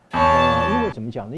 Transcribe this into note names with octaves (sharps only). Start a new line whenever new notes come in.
E2 C#5 A5